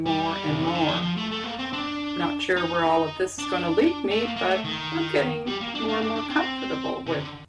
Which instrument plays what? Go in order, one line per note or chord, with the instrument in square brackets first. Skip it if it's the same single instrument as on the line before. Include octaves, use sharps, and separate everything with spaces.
[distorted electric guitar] G3
C3
D3
D#3
F3
F3
A3
A3
A#3
C4
D4
D#4
D4
A3
A#3
A#3
A3
D#3
G3
A#3
D4
A#3
D4
D4
C4
C3
D3